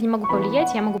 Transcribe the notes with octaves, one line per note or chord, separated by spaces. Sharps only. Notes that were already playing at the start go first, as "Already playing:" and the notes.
C#6
E3 B3 B5
F#5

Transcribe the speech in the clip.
не могу повлиять, я могу